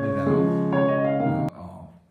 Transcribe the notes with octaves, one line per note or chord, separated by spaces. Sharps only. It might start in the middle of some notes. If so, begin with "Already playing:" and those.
Already playing: C#3 C#5
C#3 F3 G#3
C#3 G#3 C#5
D#5
F5
C3 D#3 A#3 F5